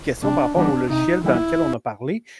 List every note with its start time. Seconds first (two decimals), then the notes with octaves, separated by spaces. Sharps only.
0.23 C3 D4
0.56 E3 G3 B3 D4 D#4
0.90 C3 D#4
1.24 E3 G3 B3 D#4 E4